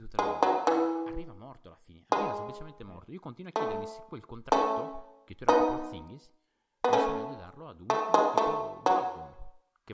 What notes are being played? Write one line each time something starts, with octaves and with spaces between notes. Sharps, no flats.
G#3
F#3
E3
G#3
A3
A3 C#4
B3 D#4
B3
A3 C#4
A3
G#3
A3
F#3